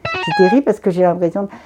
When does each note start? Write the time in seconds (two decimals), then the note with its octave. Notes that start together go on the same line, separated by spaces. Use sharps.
0.06 E5
0.14 F#4
0.23 A#5
0.32 G#5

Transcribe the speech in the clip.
C'est terrible parce que j'ai l'impression de